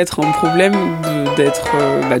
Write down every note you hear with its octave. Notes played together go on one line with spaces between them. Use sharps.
G#4
F#5
E4
E5
B4
E5
A#3
E5
A4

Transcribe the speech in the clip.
être un problème de d'être bah,